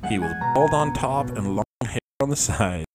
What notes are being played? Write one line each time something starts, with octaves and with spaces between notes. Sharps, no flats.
G#3 F#5
G#5
B2 A#5
G#5
B3
B2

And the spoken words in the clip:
He was bald on top and long hair on the side.